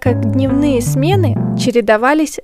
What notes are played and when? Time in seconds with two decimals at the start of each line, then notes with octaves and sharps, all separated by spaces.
0.06 G#2 C#4
0.46 G#1 B3
0.86 D3
1.13 G#2
1.36 B2 F3 G3 A3